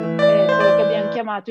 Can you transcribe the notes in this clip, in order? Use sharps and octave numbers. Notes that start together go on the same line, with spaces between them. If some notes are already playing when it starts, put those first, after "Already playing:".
Already playing: E3 A3 E4 E5
D5
C5
D5